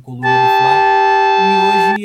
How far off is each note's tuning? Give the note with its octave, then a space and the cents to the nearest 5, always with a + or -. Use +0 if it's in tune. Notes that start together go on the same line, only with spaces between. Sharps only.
G4 +0 A5 -15